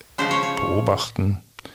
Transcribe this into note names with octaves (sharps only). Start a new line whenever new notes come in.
C#3 F3 G#3 C5
C#5
C#5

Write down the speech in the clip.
beobachten,